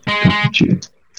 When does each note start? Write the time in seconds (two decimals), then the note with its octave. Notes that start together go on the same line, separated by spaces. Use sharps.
0.08 G#3
0.30 G#3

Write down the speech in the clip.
感觉，